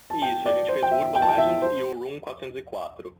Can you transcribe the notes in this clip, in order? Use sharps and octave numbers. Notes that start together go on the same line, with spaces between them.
A5
G5
D5
C5
G5
E5
G5
A5
G5
E5
C5